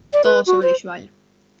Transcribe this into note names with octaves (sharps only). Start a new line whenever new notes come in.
D5
B4
F#4
C5